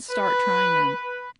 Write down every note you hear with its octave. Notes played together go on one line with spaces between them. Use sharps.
B4